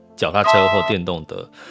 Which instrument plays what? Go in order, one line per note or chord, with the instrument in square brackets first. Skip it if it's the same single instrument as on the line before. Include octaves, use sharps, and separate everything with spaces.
[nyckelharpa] E5 [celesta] A5 C6 D#6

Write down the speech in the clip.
脚踏车或电动的